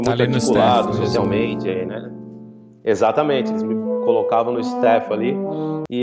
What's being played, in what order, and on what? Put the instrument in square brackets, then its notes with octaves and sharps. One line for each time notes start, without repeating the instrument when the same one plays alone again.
[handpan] A3 A#3 D4 A4
F3 G3 F4 F#4
B2 F#4 G#4 C5
A3 D4 F4 A4
[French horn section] A3
B4
B3
G3
D#3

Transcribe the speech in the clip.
muito ali articulado socialmente, aí, né? Exatamente, eles me colocavam no staff ali e